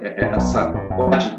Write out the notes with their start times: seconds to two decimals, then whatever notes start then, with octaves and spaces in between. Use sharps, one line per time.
0.22 G#2
0.37 B1
0.53 E2
0.74 G2
0.90 F#2
1.07 F#3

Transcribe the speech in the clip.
essa qualidade